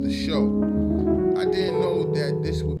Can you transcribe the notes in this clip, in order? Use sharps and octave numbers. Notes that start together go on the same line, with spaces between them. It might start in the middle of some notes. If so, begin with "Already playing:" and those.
Already playing: D#2 G#3 B3 C#4
G#3 D#4
D#4
D#2
E4
F#4
E4
F#3 F#4
G#4
F#3
B4
A4
D#3
D#2